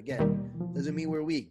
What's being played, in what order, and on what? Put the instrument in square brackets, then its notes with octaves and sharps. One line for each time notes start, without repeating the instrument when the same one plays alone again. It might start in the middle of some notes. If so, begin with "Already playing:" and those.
[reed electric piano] C3
[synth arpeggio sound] D#2 D#3 G3 [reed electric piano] B2
[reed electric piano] E3
F3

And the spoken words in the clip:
Again doesn't mean we're weak.